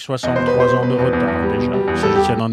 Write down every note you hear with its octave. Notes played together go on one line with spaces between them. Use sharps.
E2 D#5
B2 C5
B4
G3
C5
B2
B2 B4
E2
E2
E2
G3
B2
G3
E2
G3 A4
G3 G4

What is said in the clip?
63 ans de retard déjà. Il s'agissait d'un